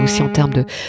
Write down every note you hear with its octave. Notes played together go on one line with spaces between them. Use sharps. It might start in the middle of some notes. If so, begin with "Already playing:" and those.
Already playing: G#3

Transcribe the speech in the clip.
aussi en termes de,